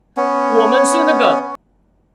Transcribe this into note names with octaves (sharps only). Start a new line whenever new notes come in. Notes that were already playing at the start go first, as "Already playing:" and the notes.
B3 C#4